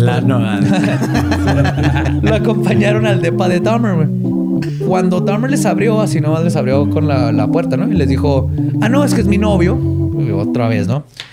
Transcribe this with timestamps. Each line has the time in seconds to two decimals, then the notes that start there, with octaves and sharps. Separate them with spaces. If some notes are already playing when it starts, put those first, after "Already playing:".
Already playing: A#2 F3
0.22 G3 C#4
0.53 G#3 D4
0.84 C3
1.05 D#4
1.15 F2 D4
1.31 D#4
1.39 D4
1.46 C#3 C#4
1.77 E2 D4
1.93 D#4
2.08 C#3 D4
2.24 D#4
2.39 A3 F4
2.70 C3
3.02 B2
3.32 G#3
3.64 B2
3.94 F#3
4.24 C4 E4
4.56 D3
4.80 G4
4.86 A3 F#4
5.17 D3 G#4
5.49 G3 D#4
5.80 C#3
6.10 B2
6.41 G#3
6.72 G2 D4
7.03 D#3
7.34 C4
7.65 E3
7.87 D4
7.96 F2 C#4
8.28 D3
8.58 B2 D4
8.74 D4
8.89 F#3 D4
9.04 D4
9.20 E2 E4
9.30 F4
9.40 E4
9.50 C#3
9.82 F#2
10.12 D3
10.44 B3
10.75 F3